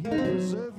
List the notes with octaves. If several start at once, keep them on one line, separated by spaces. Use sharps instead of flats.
A#3
D#4
C4
F#3